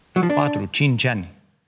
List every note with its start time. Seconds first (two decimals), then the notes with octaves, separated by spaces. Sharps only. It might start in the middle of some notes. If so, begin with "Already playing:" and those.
0.16 F#3
0.23 F3
0.30 D4